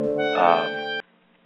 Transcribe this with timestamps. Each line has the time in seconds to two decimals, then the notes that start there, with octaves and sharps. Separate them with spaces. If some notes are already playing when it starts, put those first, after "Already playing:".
Already playing: D3 A3 D4 A4 C5
0.17 F#5
0.36 A5
0.45 G5
0.73 G5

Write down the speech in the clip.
um,